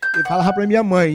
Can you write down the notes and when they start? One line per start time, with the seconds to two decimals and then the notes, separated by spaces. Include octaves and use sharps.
0.02 G6
0.14 G6
0.25 F#5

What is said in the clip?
Ele falava para minha mãe.